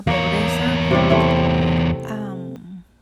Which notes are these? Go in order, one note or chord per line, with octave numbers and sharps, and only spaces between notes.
E2 A#3 C#5
C3 G3 E4
A3 C4 E4